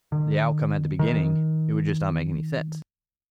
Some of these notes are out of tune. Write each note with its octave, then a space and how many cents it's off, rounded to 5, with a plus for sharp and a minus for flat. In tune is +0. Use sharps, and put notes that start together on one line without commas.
D#3 -45
D#3 +20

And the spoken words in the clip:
the outcome at the beginning. It would just not make any sense.